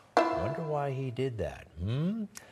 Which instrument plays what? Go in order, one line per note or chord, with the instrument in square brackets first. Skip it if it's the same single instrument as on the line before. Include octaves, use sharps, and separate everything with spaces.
[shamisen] E4 F4 E5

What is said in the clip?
Wonder why he did that. Hmm?